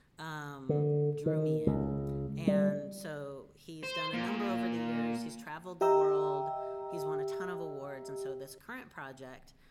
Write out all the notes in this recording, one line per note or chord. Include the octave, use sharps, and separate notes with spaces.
D3
D#3
C#2
G3
C5
A#2
G4 D#5 E5 G5 A#5 E6